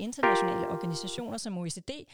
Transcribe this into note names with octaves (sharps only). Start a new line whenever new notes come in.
F4 G4 A#4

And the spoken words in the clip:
internationale organisationer som OECD